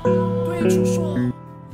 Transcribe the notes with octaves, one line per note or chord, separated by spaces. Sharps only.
A2 F#3 B4
A2 F#3
B2